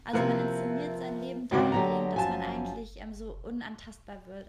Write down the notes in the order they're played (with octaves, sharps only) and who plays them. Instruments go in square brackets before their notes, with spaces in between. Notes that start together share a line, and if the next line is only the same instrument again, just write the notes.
[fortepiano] C3 C4 B4 [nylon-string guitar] F3 A#3 E4
[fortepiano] G#1 C#2 D6 [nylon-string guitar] C4 F#4 C#5
[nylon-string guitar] D3 F#3 B3 [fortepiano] G4 A#5
[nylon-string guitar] F#2 F3 [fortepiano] G#5 A5